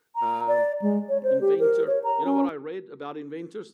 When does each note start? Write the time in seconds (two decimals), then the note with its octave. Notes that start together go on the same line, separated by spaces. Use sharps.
0.16 A#5
0.48 D5
0.82 G#3
1.09 C#5
1.23 C5
1.41 G4
1.60 A#4
1.87 C#5
2.04 A#5
2.25 C#4